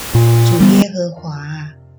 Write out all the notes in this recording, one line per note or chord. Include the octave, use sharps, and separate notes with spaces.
A#2
G3 B3